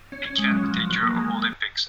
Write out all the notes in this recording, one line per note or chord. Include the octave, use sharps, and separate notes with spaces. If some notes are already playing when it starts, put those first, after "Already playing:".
C#4
C#4
G#3
F#3
F3
F3
F#3
A#3
G#3